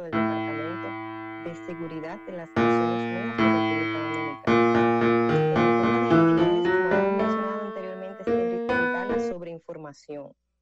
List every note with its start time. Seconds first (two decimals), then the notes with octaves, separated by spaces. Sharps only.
0.13 A2
2.56 A#2
3.38 A2
4.47 A#2
4.75 A#2
5.01 A#2
5.29 D#3
5.56 A#2
5.83 A#2
6.10 E3
6.38 F3
6.65 F#3
6.91 G3
7.19 A3
8.27 A#3
8.69 B3
9.09 A#3